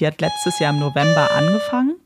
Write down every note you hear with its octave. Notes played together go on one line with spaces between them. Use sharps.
G#5
D5